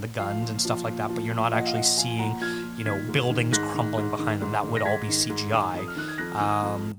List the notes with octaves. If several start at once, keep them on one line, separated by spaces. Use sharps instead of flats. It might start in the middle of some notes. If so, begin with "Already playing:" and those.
F3 F5
A#2
F3
A#2
F3
A#2
F3 D#5 F#5
F5
A#2 D#5 F#5
F3 F5 G#5
G#5
A#2 F#5 A#5
F3 F6 G#6
A#2
D#3 G#6 B6
G#2
D#3
G#2 F#6 A#6
D#3
G#2
D#3
G#2
D#3
A#6
G#2 G#6 B6
D#3
G#2
D#3
F2 D#6
F6
D#3 F#6
G#6
F2 F#6 A#6
D#3
F2